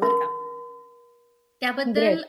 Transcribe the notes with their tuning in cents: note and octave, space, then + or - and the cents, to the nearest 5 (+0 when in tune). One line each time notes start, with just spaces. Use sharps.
A#4 +40 C6 -45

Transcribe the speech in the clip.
बरं का. त्याबद्दल